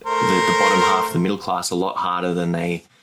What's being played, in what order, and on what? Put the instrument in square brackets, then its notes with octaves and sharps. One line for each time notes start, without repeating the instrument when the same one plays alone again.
[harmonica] A3 A#4 C5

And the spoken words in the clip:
the, the bottom half of the middle class a lot harder than they